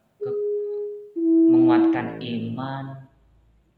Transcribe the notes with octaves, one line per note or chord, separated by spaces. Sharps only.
G#4
E4
A1